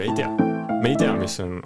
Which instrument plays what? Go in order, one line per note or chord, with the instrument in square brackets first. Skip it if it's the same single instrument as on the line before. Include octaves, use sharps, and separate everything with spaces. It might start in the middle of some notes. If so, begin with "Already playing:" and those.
[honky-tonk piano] A2 A5
E3 A3 C4 G5
A2 F5
E5
E3 A3 C4 D5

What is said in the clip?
ei tea. me ei tea, mis on